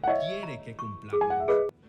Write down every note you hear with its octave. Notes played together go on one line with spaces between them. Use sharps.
F#5
C#5 D#5 E5
A#5
C#6
G#4
G#5
F#5
E5
G#4 B4 D#5